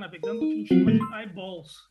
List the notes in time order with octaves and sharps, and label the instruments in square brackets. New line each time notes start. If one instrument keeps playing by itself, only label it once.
[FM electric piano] A#4
D#4
F3 F#3 C4 F4 F#4
A#2 D#3 G3 A3 A#3
C6 E6